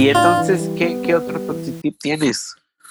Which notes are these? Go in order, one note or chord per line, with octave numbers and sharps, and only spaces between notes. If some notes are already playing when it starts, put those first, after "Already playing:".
Already playing: A2
D4 F4
E3
G3
B3
B3
G3
E3